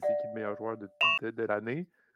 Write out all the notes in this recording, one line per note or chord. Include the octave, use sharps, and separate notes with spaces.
D5 E5 F#5
E5 C6 C#6 E7 F7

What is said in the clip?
c'est qui le meilleur joueur de, de l'année